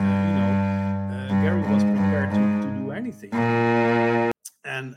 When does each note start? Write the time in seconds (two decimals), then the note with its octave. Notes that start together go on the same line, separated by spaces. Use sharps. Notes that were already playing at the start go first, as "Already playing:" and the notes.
Already playing: G2
1.30 G2
1.64 G#2
1.97 G2
2.32 G#2
3.34 A#2